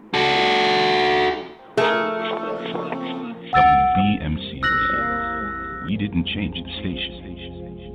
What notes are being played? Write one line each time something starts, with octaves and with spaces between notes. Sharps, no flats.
F#4 A4
A3 G#4 A#4
F#5 E6 A6 D7
E6 F#6 A#6 F#7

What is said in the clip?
be back. One. WBMC Radio. We didn't change the station.